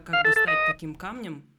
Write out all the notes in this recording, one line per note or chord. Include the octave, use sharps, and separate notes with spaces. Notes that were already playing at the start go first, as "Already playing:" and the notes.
F5
A4
A4
D#5